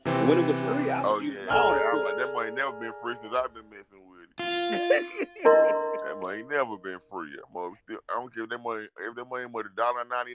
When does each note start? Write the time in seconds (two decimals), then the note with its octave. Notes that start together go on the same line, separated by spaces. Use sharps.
0.05 C3 E3 C4
1.50 G#4 A4 D5 G#5 A#5 F6
4.39 F4
5.45 D4 E4 A#4 D#5 C6